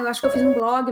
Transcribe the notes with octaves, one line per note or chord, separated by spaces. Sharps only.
C#5
C#5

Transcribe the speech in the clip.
Eu acho que eu fiz um blog,